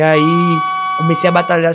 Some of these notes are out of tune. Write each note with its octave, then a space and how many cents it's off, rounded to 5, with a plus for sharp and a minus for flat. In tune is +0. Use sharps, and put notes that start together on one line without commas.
F#5 +25 C#6 +35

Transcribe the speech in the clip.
aí comecei a batalhar